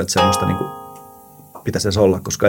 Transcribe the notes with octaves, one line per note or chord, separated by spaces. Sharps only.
A#3 C4 G#4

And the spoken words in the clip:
että semmoista niin kuin pitäisi edes olla, koska